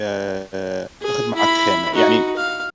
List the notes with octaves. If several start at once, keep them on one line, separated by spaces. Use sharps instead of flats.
G#4
E4 B5
D#4 F#4
F5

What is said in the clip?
أخذ معك خيمة. يعني